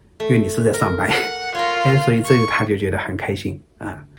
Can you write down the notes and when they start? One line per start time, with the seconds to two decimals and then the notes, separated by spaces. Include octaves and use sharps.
0.20 A3
0.74 A#4
1.08 F#5
1.55 F4 A#4 C#5
2.24 C#6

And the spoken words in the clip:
因为你是在上班，哎，所以这就他就觉得很开心啊。